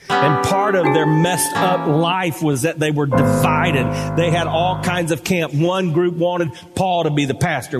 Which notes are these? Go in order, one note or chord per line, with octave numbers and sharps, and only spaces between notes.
G3 B3 C#4 G4
D4 F#4 G#4 A5
E3 A#3 C#4
G#1 B3 C5 C6